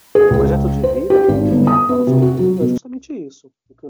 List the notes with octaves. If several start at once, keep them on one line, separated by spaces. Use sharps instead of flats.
G#4
C#2
C5
G4
G#1
G1
D#6
B3
C3
F#4
F#3
B2